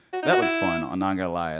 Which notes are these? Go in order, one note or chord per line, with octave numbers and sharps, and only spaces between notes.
F#4
D#4
F#4
E4